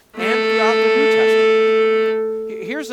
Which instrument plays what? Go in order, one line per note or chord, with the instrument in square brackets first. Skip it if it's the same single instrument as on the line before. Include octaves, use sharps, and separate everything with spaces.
[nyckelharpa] A3 A4